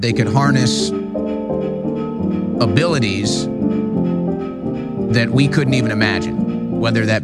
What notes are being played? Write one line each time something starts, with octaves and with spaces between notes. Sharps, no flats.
A2 G3 D4 A4
D3 A3 D4
G3 D4 G4
A3 D4 A4 C5 D#5
D#3 G3 D4 A4 C5
D#3 A#3 D4 A4
G2 F3 A#3 D#4
A3 C4 F4
A#2 G3 A#3
D3 A3 C4 F4
G2 D3 A3 D4
F2 C3 F3
G3 C4 G4 D5
C3 D#3 A#3
A#2 G3 A#3
G2 D3 G3 D4
A3 D4 A4 D#5
A3 D4 F4 A4
A#2 F3 A#3
A#2 F3 C4 F4